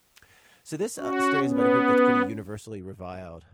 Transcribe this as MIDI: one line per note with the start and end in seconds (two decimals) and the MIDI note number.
0.99 2.44 61
0.99 1.39 66
1.45 2.22 59